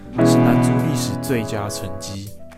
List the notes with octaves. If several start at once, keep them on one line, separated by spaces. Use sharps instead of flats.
B2 E3 G#3 C#4 E4